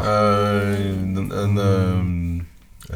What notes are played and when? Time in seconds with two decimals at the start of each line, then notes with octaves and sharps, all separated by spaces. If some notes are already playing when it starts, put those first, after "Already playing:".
0.15 G#3
0.86 A1
1.35 G#2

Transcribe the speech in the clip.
Eh, en, en, eh,